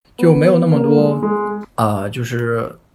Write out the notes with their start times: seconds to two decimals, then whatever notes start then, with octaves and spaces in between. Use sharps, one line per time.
0.19 B3
0.72 A#3
0.97 G#3
1.23 G#3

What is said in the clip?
就没有那么多啊、呃就是